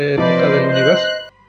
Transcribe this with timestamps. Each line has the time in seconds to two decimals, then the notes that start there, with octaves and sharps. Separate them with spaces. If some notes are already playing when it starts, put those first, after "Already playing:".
0.18 C3 F3 B4 C5 D5 D#5
0.74 F#6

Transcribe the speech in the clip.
época del universo.